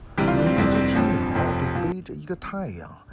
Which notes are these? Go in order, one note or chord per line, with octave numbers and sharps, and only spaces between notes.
D2 C3 E3 G3 G4
F4
D4
C4
F1 F2 E3 G3 C4
D4
C4
A1 G2 F3
F1 F2 C3 F3
A#2 F3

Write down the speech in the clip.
每一只金鸟都背着一个太阳，